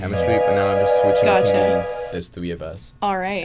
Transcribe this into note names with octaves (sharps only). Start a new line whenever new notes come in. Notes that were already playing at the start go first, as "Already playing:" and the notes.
B4 D5 D#5 F5 G#5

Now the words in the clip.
chemistry but now i'm just switching it to mean there's three of us all right.